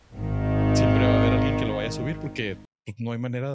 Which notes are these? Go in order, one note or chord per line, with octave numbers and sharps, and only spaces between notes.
G#1 D#3